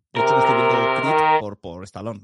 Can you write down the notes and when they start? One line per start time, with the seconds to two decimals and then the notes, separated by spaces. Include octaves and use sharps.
0.17 C3 A#4
0.45 A#4
0.75 A#4
1.02 D#3